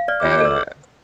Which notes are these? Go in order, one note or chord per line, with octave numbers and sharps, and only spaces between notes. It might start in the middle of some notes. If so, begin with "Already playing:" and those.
Already playing: F5
D5 F6
D6
F4
D6
A4 E6